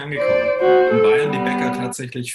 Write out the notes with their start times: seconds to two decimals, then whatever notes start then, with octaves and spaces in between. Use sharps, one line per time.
0.17 C5 D5
0.59 F#4 C5
0.91 A4
1.27 G3 B3